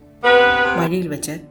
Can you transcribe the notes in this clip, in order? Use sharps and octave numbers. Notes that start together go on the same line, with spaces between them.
C3 B3 B4
C3